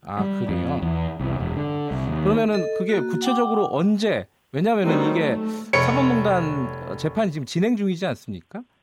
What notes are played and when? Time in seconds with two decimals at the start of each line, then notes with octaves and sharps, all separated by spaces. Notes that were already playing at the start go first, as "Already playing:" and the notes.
0.19 G3
0.49 F2
0.82 E2
1.20 C2
1.40 E1
1.56 D3
1.91 C2
2.07 D#2
2.53 A4 D#5
2.89 A#3 F#4
3.22 F#5 G5 D6
4.82 D#3 F#3 G3 A3 C4 D#4
5.16 A3
5.73 F1 C#5 C#7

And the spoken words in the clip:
아, 그래요? 네. 아, 그러면은 그게 구체적으로 언제, 왜냐면은 이게 사법농단 재판이 지금 진행 중이지 않습니까?